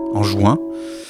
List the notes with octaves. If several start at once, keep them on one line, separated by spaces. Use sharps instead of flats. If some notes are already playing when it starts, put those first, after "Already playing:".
Already playing: F#3 C#4 E4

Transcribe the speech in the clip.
en juin.